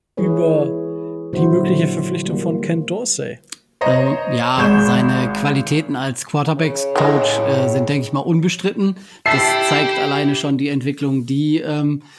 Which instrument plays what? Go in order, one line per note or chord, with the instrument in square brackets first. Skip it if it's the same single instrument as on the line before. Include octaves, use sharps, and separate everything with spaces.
[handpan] E3 E4 G#4 B4 C#5
A#2 D3 F#3 E4 F#4 C5
G3 A#3
[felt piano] C5 C#5 D#5 A#5
G#1 G#3 C#6 G6 E7
[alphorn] C#3
[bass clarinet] A2 [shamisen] E3 G#3
[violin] E4 G4 [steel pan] E5 A5 [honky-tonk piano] C7